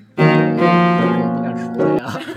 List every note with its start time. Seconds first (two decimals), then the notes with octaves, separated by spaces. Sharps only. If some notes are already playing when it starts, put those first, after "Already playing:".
0.18 D#3 F#3 A#3 C#4
0.58 F3
0.98 B2 A#3 C#4 F#4
1.79 D#3 F#3 C#4 F#4 A#4